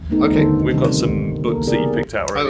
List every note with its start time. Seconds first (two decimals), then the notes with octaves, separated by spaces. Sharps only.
0.10 A3 B3 D#4 A4
0.32 D3 D#3 G3 A4 C5
0.74 C3 D#3 G3
1.45 A#3 A4 A#4
1.67 C#3 B3 G4 G#4 A#4 D5